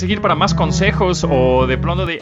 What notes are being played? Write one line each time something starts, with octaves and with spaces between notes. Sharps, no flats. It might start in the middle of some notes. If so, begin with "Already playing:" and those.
Already playing: F#2
C#3 G#3
C#2 E3
F#3
E3
B2 D#3
C#2 E3
C#3 F#3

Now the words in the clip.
seguir para más consejos o de pronto de,